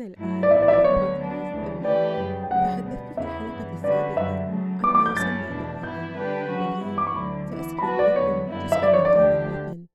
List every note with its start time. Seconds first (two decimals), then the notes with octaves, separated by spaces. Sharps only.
0.18 G2 F#3 A3 E4
0.43 D5
0.51 A2 E3 B3 E4 E5
0.62 D5
0.68 E5
0.73 D5
0.84 D2 D3 F#3 B3 C#5
1.17 F#3 B3 D4
1.52 D2 C#3 E3
1.84 E3 A3 C#4 G4 B4 D5
2.18 F#2 C#3 G3
2.43 G5
2.51 D2 C#3 F#3 F#5
2.83 B2 G3 B3
3.17 E2 C#3 E3 B3 E4 E5
3.50 G2 E3 B3
3.84 D3 G3 C#4 F#4 B4 D5
4.17 F#2 D3 G3 E5
4.50 C#3 F#3 A3
4.83 E3 G3 B3 D6
4.95 D6
5.06 G6
5.16 G2 F#3 A3 C#4 E4 A6
5.50 E2 B2 A3 D4
5.83 G2 E3 B3 E4 G6
6.16 D3 G3 D4 G4 B4
6.49 C#3 F#3 C#4 F#4
6.83 G2 E3 B3 E4
6.98 D6
7.07 C#6
7.15 D2 D3 F#3 B5
7.50 E3 B3 E4
7.78 B5
7.83 F#3 B3 F#4 B4 A5
7.99 D5
8.16 E2 D3 F#3 B3 C#5
8.49 F#2 D3 G3 B3 E4
8.72 E5
8.82 C#3 E3 G3 D5
8.93 C#5
9.05 D5
9.15 D2 D3 A3 D4 G4 D5